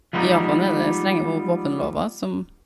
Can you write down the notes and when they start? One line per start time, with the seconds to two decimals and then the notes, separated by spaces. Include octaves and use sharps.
0.13 F3 G3 G#3 A#3 B3 D#4